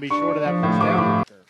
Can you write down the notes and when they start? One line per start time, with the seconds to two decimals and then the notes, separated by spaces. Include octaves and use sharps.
0.10 D4 C#6
0.28 D4
0.46 F3
0.63 A2
0.81 F3 D6
0.98 A2 D6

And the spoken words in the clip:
be short of that first down marker.